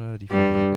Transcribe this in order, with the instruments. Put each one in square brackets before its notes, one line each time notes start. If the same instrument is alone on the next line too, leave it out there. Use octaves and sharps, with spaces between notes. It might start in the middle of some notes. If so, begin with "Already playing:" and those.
[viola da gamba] G2 G3